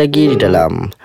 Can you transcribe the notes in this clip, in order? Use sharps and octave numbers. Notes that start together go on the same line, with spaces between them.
G3 G4
D3 G#4
D3